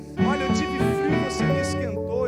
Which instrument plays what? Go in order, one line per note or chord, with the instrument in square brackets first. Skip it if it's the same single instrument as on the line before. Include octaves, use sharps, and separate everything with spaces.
[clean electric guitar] F#2 F#3 A3 [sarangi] F#4
[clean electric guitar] F#2 F#3 A3
[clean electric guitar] E2 B2 A3 E4 [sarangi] G4
[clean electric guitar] E2 B2 A3 E4 [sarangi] F#4
[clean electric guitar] D#2 D#3 A3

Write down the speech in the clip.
Olha, eu tive frio e você me esquentou.